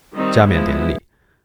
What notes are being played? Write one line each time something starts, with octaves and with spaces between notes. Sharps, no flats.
D#3 G3 C4 D#4
F3 G#3 B3 E4